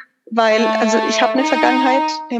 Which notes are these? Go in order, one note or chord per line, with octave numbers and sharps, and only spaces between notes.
A3
D#4